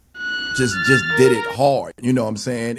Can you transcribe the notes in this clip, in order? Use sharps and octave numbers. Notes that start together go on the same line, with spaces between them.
F#6
F6 A6
A#4